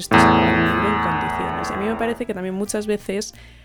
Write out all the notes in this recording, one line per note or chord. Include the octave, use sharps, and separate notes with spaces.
E2 A2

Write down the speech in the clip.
esto es acabar un libro en condiciones. Y a mí me parece que también muchas veces